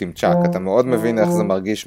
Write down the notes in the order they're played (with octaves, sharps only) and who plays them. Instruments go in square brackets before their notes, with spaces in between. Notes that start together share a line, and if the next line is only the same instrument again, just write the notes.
[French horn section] F3
E3
F3